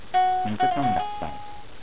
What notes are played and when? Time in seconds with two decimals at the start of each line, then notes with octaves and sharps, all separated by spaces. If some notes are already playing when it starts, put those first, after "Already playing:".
0.14 F#4
0.60 F#4
0.71 F4
0.83 F#4
0.99 G#4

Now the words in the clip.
มันก็ต้องดับไป